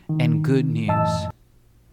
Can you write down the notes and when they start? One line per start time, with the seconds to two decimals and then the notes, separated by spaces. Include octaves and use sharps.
0.09 D#3
0.86 F#2 A2 E3 D#5 A5 E6